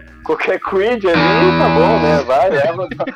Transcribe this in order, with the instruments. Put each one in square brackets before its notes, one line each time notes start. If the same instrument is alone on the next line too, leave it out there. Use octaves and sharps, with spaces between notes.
[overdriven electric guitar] E2 E3